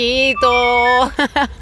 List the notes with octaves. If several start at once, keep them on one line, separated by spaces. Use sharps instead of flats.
E7
D6
D7
C#7
A6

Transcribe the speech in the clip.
todo.